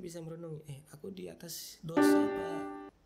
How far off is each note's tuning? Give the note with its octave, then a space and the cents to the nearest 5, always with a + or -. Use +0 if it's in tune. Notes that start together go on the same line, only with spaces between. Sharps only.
D4 +0 G4 +0